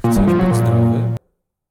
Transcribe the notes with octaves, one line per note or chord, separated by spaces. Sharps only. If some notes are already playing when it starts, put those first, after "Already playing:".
A#2
G2
F3
F#3
A#2